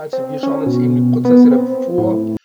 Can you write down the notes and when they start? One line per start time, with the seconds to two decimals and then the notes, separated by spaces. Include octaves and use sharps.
0.13 C4
0.43 C#4
0.66 B2
1.25 B3
1.51 C4
1.98 A2